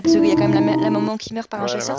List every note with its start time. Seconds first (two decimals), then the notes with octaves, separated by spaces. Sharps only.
0.05 E4
0.15 D4
0.26 D#4
0.37 C3
0.48 D#4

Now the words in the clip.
Parce qu'il y a quand même la, ma- la maman qui meurt par un chasseur.